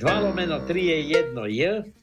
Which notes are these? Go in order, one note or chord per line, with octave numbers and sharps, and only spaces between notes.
C2 C#5
A#4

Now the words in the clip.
2 lomeno 3 je jedno J